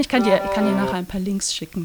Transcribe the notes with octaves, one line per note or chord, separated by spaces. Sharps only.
G3
G3
C3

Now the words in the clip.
Ich kann dir, ich kann dir nachher ein paar Links schicken.